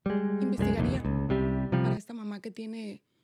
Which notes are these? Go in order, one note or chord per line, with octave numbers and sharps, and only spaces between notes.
G3 G#3
C2 F#2 G3 G#3
F1 A#1 D#2
C#2
C2 C3 G3
C3 F3 G3